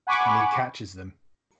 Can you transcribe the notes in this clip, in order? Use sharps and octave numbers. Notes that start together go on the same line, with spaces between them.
F#5 G#5 B5 C#6 D6